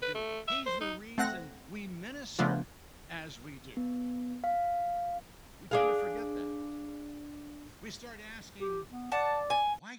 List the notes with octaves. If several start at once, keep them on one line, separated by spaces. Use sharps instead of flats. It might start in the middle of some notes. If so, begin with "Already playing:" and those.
B4
A3
E5
C5
D#4
A3 C4 F#5 F#6 A#6
C#3 F3 A3 B3 D4 F4
B3
F5
D4 G#4 F5
G4
B3
D5 F#5 A5
G#5